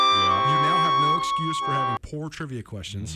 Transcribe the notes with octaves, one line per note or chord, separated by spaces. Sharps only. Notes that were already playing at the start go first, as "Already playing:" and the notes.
Already playing: C4 E4 G4 D6
C#6
C#6
G3 C4 E4 G4